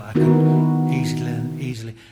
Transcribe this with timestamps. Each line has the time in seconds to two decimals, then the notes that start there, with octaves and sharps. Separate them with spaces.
0.15 D#3 B3 D#4 E4 F#4 A#4